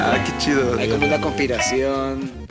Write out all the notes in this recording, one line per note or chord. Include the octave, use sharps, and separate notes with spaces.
A#3 C4 F4 F#4 G#4 B4
G5
E4 D#5 E5 F#5